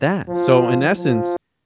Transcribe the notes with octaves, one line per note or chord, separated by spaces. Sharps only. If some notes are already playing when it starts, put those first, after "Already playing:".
F3
F3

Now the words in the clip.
that. So in essence,